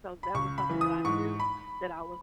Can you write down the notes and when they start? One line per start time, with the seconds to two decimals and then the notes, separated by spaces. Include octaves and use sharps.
0.23 B5
0.34 C#2 C#6
0.58 B5
0.69 E3
0.81 D#6
1.05 G#2 C#6
1.40 B5